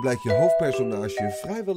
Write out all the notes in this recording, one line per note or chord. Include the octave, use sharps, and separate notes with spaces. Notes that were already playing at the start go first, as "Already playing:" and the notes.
Already playing: B5
B4 E5
G4
D#5 F#5